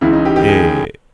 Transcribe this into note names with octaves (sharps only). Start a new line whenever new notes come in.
C#2 C#3 E3 E4
D#4
G4
G4
G#4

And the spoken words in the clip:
Eh,